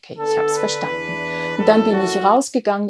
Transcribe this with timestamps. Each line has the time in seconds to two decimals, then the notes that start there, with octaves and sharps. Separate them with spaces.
0.19 D3 B3 D4 A4
0.54 B4
0.88 E2 E3 D4
1.57 F#2 E3 A3 A4
1.91 F#4